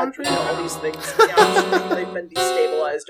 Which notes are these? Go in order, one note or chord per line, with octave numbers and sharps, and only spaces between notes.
D#2 E3 C#4 F5 A#5
F#2 G3 A3 B3 F#5 C6
C4 F#4 G4 C5 F#5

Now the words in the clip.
Quadrant. you know all these know. things. Yeah, I'm sure they've been destabilized